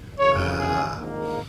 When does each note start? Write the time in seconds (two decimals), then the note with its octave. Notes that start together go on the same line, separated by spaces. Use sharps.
0.19 F#2 C#3 E3 C#5
0.58 G#4
0.97 A#1 G#2 D#3 A#3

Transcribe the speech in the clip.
à,